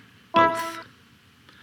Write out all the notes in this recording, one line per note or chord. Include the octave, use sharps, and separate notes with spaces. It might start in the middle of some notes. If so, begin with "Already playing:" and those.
E4